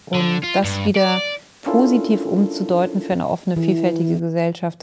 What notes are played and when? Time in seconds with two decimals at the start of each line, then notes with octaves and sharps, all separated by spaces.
0.14 D3
0.44 F4
0.64 G2
0.96 D5
1.66 C#4 D4 E4 F4 A4 A#4
3.56 E3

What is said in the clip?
Und das wieder positiv umzudeuten für eine offene, vielfältige Gesellschaft.